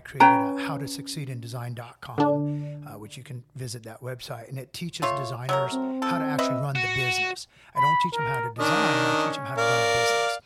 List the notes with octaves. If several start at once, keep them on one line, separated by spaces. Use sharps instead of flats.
C#4 B4 G5 A#5
D3 D4
A3 F4 C#5
F#3 A3 A#4 C#5
C4
F3 A4
B4 D#5 E5
F#4
B5
A#4
D#3 C#4 D4 D#5
A#4 D5 F5